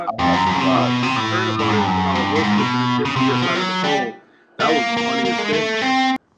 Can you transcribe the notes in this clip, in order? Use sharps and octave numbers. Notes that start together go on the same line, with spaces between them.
F2
F#2
F#2
C#3
C3
B2
C3
A2
A2
G#2
G2
F#2
G2
A2
G#2
B2
C#3
C3
B2
F3
F#3
G3
A3
A#3
A#3
A#3
G#3
A3
C4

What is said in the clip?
I have not. Heard about it is when I was listening to the shit from your side of the phone. That was the funniest thing.